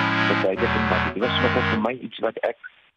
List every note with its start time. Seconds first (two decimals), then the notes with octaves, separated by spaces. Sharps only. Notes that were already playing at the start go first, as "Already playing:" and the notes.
Already playing: A2 F3 G#3 C#4 E4
0.54 E2 B2 F#3 A3
1.21 F#2 D#3 G#3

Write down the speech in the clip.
verduideliking maar dit was nogal vir my iets wat ek